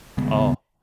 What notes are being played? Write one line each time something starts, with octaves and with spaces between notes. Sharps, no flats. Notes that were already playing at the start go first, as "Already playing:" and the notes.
D#2 C#3 G#3 B3